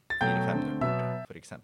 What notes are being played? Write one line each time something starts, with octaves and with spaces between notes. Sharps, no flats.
A6
B2 F#3 A3 G5 G6
D3 A3 C4
B2 F#3 B3 E5 E6